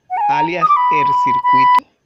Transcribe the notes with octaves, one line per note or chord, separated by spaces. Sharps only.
F#5
A#5
G#5
A#5
D#6
D6
B5
B5